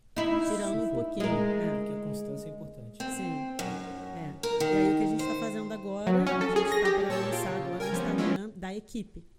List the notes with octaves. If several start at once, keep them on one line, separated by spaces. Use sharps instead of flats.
D#4 E4
G#3 A#4
C4
F#2
A#4
D#3
C5
F#3
C#4
A4
G#4
A#6
G4
A#2 C#5 A5 E6 G6
F4 D7
C#3
A#4 G5 G#5 G#6
F3 G3 B3 C#4
E3 G#3 A3 C#4 E4 F4